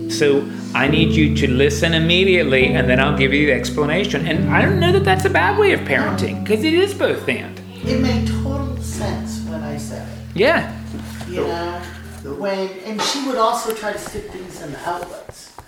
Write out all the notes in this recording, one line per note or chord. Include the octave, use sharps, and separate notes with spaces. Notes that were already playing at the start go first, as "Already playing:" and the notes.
Already playing: A2 G3 B3 E4
E2 C#3 E3 A3
D2 C#3 G3 B3
F#2 C#3 G3 D4
G2 F#3 C#4 F#4
E2 B2 A3